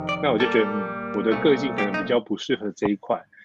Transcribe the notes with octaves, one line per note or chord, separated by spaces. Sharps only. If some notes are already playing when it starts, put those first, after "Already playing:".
Already playing: F2 C3 D#3
D5
A#2 G3 A#3 A4
C2 A#2 A3
G4
D#4